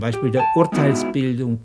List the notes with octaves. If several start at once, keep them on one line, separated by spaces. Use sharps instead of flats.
G4
G5 A5
G#3 B3 D#4 E4 F#4